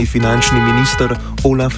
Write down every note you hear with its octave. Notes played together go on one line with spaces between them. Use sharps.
G#4 B4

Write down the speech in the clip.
nekdanji finančni minister Olaf